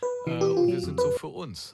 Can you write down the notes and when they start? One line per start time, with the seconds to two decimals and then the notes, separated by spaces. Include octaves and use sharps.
0.03 B4
0.27 E3
0.41 G4
0.57 F4
0.68 F#3
0.84 F2
0.98 B4